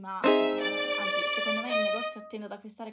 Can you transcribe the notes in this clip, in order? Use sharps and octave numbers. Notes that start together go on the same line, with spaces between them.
C4 D#4 G#4 E5
D5
D#5